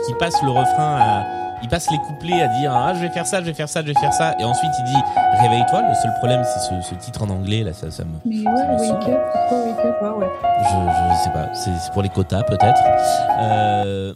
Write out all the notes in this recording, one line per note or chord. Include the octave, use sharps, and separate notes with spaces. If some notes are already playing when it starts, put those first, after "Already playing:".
Already playing: A#4
A#4
G#5
F#5
G#5
G#5
F#5
G#5
G#5
F#5
F#5
G#5
F#5
G#5
F#5
F5
D#5
F#5
D#5
C#5
C#5
D#5
F5
D#5
C#5
F5
G#5
F#5
G#5
D#5
F#5
F5
D#5
F5
G#5
F#5